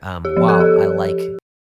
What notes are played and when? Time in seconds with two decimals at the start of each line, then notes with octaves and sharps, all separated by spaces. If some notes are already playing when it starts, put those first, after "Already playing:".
0.25 G4
0.37 F3
0.48 A4
0.60 G4